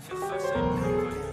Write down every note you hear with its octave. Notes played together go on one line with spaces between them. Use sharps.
F#4
G4
C#5
C5
E2 B2 F#3 A3 A#4
G#4
A4